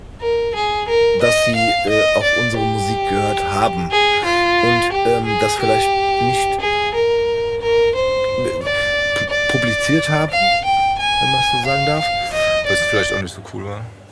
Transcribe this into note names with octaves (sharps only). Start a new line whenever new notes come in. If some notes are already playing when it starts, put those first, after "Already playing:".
A#4
G#4
A#4
D#5
F5
D#5
D5
G4
G#4
F4
G4
G#4
G4
G#4
A#4
A#4
C5
D5
D5
F5
G5
G#5
F5
F5
D#5
D5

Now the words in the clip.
dass sie äh, auch unsere Musik gehört haben und ähm, das vielleicht nicht äh, pu- publiziert haben, wenn man das so sagen darf. was vielleicht auch nicht so cool war.